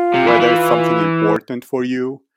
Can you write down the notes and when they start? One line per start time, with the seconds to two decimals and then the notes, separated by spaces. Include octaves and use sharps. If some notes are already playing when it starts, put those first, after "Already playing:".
Already playing: F4
0.14 C3
0.27 E3
0.40 E3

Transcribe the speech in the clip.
whether it's something important for you,